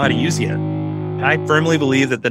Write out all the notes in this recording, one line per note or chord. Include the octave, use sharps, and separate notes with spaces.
G#2 D#3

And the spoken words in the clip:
how to use yet. I firmly believe that the